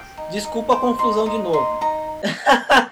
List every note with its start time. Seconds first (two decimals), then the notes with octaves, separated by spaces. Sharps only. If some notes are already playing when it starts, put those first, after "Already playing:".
Already playing: G5
0.17 D#4
0.44 D#4
0.71 C5 G5
0.99 D#4 C6
1.26 D#4 D#6
1.53 D#4 C6
1.81 D#4 A#5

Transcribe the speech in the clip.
desculpa a confusão de novo.